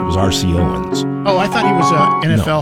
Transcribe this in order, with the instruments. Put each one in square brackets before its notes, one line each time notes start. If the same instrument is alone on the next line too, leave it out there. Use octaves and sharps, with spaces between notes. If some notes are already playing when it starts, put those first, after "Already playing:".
Already playing: [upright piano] C#3 F#3
C#3
F#3
C#3
F#3
G#5
C#3 F#5 B5
G#5 C#6
F#3 G#5 C#6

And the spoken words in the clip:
It was R.C. Owens. Oh, I thought he was a NFL No.